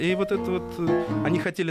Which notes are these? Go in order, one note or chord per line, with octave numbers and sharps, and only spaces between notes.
D#5
F2 A#3
E3 A3 E4 F4 D#5 G5
A2 D3 G#3 D#4